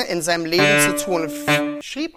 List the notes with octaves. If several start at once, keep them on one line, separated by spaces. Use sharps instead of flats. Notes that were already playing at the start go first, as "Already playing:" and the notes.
D3
D3